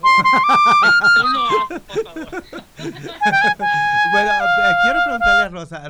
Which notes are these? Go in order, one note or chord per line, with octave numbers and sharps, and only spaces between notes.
C6
C6
D6
F6
F6
D#6
D6
C6
G#5
G5
G#5
G#5
F5
F5